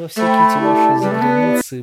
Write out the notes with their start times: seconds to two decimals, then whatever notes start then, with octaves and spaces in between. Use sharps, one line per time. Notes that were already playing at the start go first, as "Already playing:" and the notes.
0.16 A3 C5 G5 B5
0.58 E4 G4 D5 A5
1.00 G3 B4 D5 A5
1.11 A3
1.21 B3
1.42 E4 G4 D5